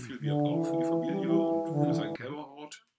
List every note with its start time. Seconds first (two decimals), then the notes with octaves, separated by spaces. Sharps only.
0.20 D3
0.50 E3
1.11 G3
1.26 E3
1.71 D3
1.86 E3